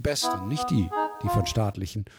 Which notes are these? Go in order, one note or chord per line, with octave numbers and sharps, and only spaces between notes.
B3 E4
B3
D#4 G#4
F4